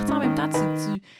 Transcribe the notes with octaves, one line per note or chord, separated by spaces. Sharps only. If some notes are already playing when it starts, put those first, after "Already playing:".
Already playing: G#2
C#4
D#3
D#3 B4